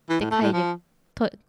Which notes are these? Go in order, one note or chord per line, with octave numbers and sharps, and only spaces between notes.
E3
A2
A3
A2
F3